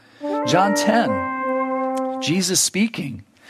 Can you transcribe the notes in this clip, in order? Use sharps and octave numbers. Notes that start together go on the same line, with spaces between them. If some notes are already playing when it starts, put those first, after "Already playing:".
D4
G4
A4
C5
A4
D4 A#4
C4 C5
C4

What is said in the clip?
John 10, Jesus speaking.